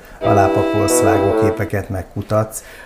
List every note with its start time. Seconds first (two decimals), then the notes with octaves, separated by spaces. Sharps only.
0.22 G2 E4
0.89 B2
1.03 A2
1.16 G2
1.31 A2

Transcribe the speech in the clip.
alápakolsz vágóképeket, meg kutatsz.